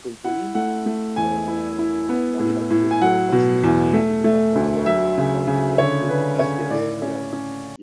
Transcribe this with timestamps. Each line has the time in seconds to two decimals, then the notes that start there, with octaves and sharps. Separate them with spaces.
0.25 E4 F#5
0.55 A3 F#5
0.86 A3
1.16 E2 G#5
1.48 E4
1.79 E4
2.09 B3
2.39 A2
2.71 A2
2.91 G#5
3.01 F#3 F#5
3.32 B2
3.63 E2
3.93 A3
4.24 A3
4.55 D2
4.86 F#3 E5
5.17 C#3
5.47 C#3
5.78 D3 C#5
6.09 D3 B4
6.39 C#4 C#5
6.70 A2 D5
7.02 C#4
7.33 C#4